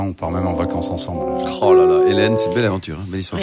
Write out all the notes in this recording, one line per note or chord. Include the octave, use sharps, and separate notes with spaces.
G2 C3
F#3 C4 F4
F#4
E4 A4 C#5